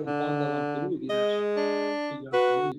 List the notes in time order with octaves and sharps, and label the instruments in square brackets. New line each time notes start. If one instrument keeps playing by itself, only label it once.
[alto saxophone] D3
[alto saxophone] G#3 [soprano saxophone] D#5
[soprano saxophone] D4
[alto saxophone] F#4 [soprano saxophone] B4